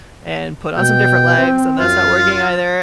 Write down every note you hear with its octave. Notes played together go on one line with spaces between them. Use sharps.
B2 G5
C4
F#2 F4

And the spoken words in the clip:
and put on some different legs, and that's not working either.